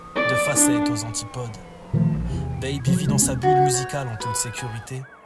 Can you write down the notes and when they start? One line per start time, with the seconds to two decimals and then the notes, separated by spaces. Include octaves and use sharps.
0.15 D5
0.56 D4
1.93 A#2 D#3 F3 A3
2.15 A#1
2.30 E2 C3
2.87 C#3 F3 F#3
3.06 F1 C3 G#3
3.22 D1 E2 B3 C#4
3.43 F#4
3.74 C#5
4.20 B4
4.58 G#5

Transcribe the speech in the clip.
de facettes aux antipodes. Baby vit dans sa bulle musicale en toute sécurité.